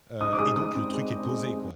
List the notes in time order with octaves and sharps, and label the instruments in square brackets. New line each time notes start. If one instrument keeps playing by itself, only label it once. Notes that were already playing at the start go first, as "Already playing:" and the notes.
[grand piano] D#4 [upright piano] D#6
[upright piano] D6
[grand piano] G#3 [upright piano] D#6
[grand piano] G#3 [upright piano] D#6
[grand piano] C4
G#3
C4
G#3
G#4